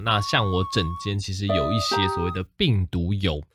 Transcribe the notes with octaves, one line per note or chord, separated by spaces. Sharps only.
C#6
D5 E5 D#6
G4 A#5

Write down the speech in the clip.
那像我诊间其实有一些所谓的病毒疣。